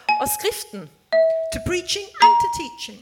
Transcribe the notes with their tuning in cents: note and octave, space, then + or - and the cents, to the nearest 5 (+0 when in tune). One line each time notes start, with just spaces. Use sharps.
G#5 +25
E5 -25
A#5 +20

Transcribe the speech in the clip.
av Skriften. To preaching and to teaching.